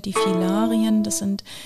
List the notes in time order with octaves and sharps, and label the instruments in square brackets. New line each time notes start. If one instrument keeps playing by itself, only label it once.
[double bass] E4 [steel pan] A4 C#6 D#6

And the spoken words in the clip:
Die Filarien, das sind